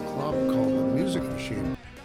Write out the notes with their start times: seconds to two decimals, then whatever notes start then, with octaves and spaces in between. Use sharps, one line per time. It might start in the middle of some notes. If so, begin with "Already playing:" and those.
Already playing: D#3 G3 A#3 D#4 G4
0.32 D#3 C4
0.73 G3 A#3 D#4 G4
1.14 C2
1.55 C3 D#3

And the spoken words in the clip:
club called the Music Machine.